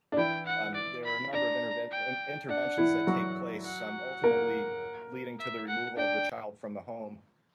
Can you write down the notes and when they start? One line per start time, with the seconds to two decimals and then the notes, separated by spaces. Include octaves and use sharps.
0.12 D4
0.17 E3 E4 G5
0.46 F#5
0.75 D5
1.05 B5
1.33 D4 A#5
1.91 G5
2.49 D4 F#5
2.78 E3 E4
3.07 F#3 F#4
3.66 F#5
4.23 A#3 A#4
5.40 E5
5.67 F#5
5.97 D4 G5